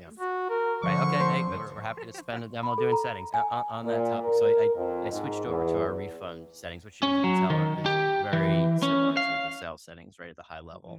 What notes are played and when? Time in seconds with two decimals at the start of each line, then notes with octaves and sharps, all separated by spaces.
0.20 F#4
0.50 A#4
0.83 D3 F3 C#6
1.20 C5
2.63 B5
2.78 A4
2.92 A#5
3.34 G#5
3.83 A#2
4.22 A#4
4.76 F2
5.11 G#2
5.45 E2
7.03 C#4
7.24 F#3
7.50 D#3
7.86 G4
8.33 E3
8.83 C#4
9.17 F5